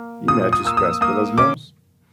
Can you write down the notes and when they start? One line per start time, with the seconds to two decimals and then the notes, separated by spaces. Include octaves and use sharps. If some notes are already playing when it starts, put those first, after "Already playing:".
Already playing: A#3
0.28 A#2 D#6
0.53 D#6
0.65 A#3 E6
0.77 D#6
1.01 A#3 D#6
1.38 C#4 D6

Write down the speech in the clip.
E mete os pés pelas mãos,